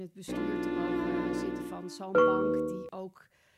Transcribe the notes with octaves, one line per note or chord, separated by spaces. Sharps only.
B1 D4 F4
D#2 B4 C#6